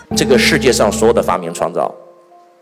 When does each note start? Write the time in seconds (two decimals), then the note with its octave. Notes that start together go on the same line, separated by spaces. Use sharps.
0.11 D2 C3 A3 A#3 G5